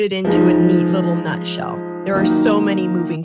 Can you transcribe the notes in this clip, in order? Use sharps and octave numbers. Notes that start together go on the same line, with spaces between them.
F3 G#3 D#4
D#3 F#3 A#3 D#4